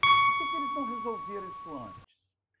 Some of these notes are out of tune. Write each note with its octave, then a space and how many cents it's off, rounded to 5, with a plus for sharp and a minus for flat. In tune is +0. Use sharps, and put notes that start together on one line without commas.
C#6 +15